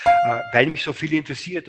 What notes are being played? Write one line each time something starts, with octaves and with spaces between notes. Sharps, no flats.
F5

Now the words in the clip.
äh, weil mich so viel interessiert.